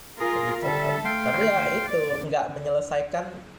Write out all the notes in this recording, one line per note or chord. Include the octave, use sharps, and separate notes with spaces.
F4 G#4 A#4
D3 G3 A4 E5
A3 F5 G5 C6
D5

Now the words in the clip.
Lebih cepat. Tapi ya itu nggak menyelesaikan